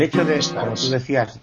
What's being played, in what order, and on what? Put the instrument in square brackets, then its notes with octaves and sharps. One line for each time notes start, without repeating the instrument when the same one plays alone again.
[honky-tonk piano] D#3 F3 B3 C#4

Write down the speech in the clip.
hecho de, como tú decías,